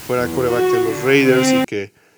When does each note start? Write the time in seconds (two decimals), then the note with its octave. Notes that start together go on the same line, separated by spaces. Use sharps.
0.14 E2
0.46 F#4
0.86 D3
1.22 C4